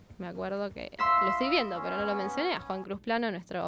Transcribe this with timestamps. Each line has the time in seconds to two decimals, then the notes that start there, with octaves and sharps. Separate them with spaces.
0.99 E4 D#5 F5 C6 E6 B6
1.75 B3 C#4